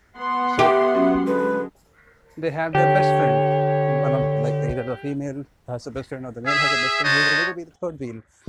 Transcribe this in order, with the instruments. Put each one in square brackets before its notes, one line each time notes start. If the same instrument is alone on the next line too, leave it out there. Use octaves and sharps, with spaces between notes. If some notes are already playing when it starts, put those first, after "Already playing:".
[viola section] B3 F#5 C6
[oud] G4 [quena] E5
[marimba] F#3 C#4 F#4
[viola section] D3 G#3 [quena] B4
[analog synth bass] D3 [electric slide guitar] G4 [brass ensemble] C#5
[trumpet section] G#4 E5
F#4 C5 C#5 D#5 A5